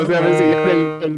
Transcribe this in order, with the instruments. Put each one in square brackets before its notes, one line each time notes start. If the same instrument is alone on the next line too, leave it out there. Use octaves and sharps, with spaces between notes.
[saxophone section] D#3